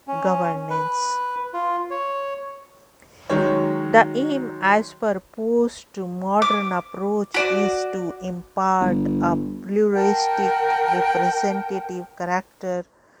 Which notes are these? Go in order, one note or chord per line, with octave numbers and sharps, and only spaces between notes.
C#4
B4
F4
C#5
D#3 F#3 G#3 C#4 C#5
D6
F#4 D5
G1
A#4 F#5 G5 A5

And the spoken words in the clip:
governance. The aim as per post-modern approach is to impart a pluralistic representative character